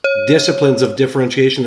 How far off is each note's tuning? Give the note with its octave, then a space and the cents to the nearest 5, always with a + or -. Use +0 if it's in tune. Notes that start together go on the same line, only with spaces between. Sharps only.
C#5 -15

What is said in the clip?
disciplines of differentiation.